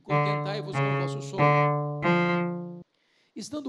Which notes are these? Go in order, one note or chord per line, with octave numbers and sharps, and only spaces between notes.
D3
C#3
D3
F3